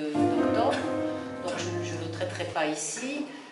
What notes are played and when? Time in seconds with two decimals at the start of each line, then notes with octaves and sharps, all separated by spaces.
0.14 B2 D4 F4
0.37 C4 D#4
0.83 C4 D#4
1.52 G#2 F3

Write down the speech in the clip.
d'octobre, donc je ne traiterai pas ici,